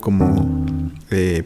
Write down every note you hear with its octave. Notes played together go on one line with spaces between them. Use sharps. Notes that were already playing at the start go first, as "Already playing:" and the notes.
E2 D#3 C4 D4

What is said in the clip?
como eh,